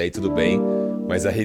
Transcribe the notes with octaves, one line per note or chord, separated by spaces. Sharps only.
E4
D4
A#3
G3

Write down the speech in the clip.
aí tudo bem. Mas aí